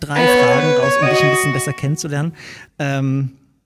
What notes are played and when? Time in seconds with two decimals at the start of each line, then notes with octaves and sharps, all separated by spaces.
0.15 B3
0.26 C#5
0.37 C#5
0.49 C#5
0.59 B4
0.81 C#5
1.02 F#4 D#5
1.14 D#5